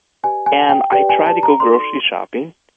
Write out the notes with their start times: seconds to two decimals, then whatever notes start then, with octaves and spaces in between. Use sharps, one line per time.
0.23 G4 B4 D5 G#5
0.46 G#5
0.69 G5
0.92 G4 B4 D5 G5
1.09 G#5
1.26 A5
1.43 A#5
1.60 D#4 F#4 A4 D5 C6